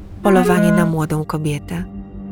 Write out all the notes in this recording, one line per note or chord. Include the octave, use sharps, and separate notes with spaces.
F4
B3
G#4
G#3